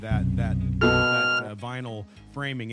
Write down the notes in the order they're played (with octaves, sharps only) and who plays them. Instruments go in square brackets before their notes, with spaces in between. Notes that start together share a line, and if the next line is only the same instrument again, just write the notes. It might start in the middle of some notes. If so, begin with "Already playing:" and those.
[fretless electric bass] B1 F#2 C3
[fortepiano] B2 A4 [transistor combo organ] F6